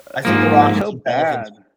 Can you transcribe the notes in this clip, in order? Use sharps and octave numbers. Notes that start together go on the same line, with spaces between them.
G#2 F3 A#3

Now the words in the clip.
I see the Rockets so bad